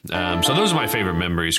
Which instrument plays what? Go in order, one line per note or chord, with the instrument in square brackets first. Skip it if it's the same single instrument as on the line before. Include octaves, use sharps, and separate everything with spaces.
[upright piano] D4 [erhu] A4
[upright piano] E4
D4 F4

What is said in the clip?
um, so those are my favorite memories